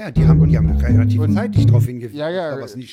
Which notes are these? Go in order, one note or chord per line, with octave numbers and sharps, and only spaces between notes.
F#1 D#2 D#3 E3
C#2
G#2 B3
G#3
A2 C#3 C#4